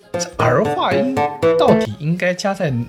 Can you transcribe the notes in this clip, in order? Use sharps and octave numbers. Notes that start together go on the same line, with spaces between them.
F3
D#3
D3
C#3
D3
E3
A3